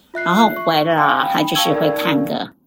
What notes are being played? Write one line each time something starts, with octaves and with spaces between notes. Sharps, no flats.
F4 E5 F#6 C7
C#6
F5 G5 G#5 D#6
G5 B5
F5 G5 A5 C#6 E6 G#6
D#4 A4 A#4 D5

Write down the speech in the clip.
然后回来他就是会看个